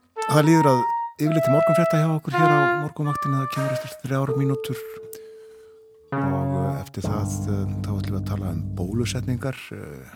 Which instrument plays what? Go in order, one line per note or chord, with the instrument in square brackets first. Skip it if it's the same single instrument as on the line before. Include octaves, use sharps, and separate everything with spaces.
[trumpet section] A4
A#5
E5
F4
[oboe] D5
[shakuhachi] D#5
[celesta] A4
[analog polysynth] C#3
[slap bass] B1 G2 D3 D#3